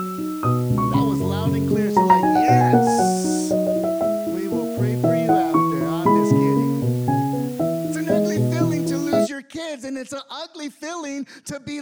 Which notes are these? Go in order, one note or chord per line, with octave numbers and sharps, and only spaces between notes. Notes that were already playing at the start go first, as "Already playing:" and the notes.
Already playing: F#3 E6
D#4
B2 D#6
C#2
C#6
C#3 B5
F#2
C#3
G#3
F#3 A#5
A#5
D#4 G#5
F#5
B2 F#5
G#5
A#3 F#5
G#5
F#3 F#5
D#4
F#3 D#5
D#5
E4
E5
G#3 E5
E4
A#3
B2
E3 E5
E4 F#5
E3 C#6
E4
G#3 B5
C#3
A#3
B2
C#3 G#5
B3
E3 E5
D#4
G#3 D#5
B2
E3
E4
G#3 E5